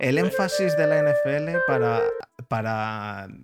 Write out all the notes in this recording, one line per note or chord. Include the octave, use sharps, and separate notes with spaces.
A4
C5
D5
C5
A#4
A4
A#4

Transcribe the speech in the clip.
El énfasis de la NFL para, para